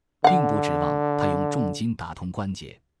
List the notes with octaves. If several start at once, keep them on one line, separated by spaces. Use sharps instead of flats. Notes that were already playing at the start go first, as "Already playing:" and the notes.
D3 F5 F#5